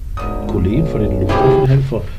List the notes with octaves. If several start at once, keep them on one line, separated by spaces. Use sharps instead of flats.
E1 E2 G#2 D#6
B1
G#1 D#2 B2 F#3 G3 E4 G4 G#4